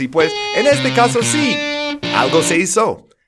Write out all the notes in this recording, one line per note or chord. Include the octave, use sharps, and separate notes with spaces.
G#4
C3
A#2
D4
F3 D4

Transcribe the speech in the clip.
Y pues, en este caso sí, algo se hizo